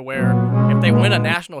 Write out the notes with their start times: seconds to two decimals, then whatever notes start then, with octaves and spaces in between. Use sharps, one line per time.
0.16 A#2 F#3 B3
0.50 B2 G#3 C#4
0.85 A#2 G#3 B3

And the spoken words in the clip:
where if they win a national